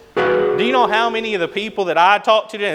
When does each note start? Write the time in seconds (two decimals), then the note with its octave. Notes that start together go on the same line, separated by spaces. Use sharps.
0.17 F#4 G#4 B4 D5 F5 F#5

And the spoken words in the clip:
Do you know how many of the people that I talked to today?